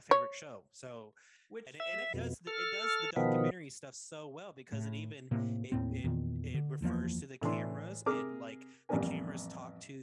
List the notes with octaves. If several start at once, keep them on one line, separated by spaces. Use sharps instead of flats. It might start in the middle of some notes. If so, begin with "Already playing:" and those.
C#5
E5
F2 B2
A4 F6
B2 D#3 F3 B3
A2
A2 C3 A#3
D#2 A2 C4
E2 A#2 D#3
D3
F#1 E2 F3 A#3
A2 E3 D4 C6
C3 G#4 A#4 D6 F6
A1 F2 G3 B3 A#4 G#5